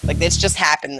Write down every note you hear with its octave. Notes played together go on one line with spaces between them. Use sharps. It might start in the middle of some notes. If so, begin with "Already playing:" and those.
D1